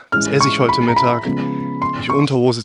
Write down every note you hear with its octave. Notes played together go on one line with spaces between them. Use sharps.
A2 E3 G#3 C#4 E4 F6
C#6
B5
A#5
B5
C#3 F3 G#3 B3
C6
C#6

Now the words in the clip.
was esse ich heute Mittag, welche Unterhose